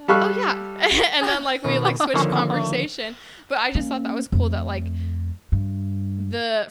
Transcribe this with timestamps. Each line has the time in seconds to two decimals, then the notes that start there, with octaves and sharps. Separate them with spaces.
0.08 G3 A4 F5 B5 C#6 F#6
1.64 B2 D#3
2.14 D3 D#3 F3 A#3 C5 C#5
3.75 A#3 C#4
4.32 F2 A3
5.52 G2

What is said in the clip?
oh yeah. And then like we like switched conversation. But i just thought that was cool that like the